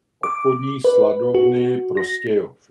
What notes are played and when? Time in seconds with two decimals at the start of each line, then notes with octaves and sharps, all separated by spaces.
0.23 D6
0.84 B4
1.35 F#4
1.97 A#6